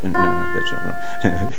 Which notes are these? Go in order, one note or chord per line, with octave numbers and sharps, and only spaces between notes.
F4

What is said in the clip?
No, no, that's not right.